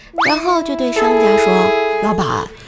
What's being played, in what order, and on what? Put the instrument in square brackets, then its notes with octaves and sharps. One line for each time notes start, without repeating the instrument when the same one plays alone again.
[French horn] E4
[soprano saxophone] G#4 [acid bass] A4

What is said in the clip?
然后就对商家说：“老板，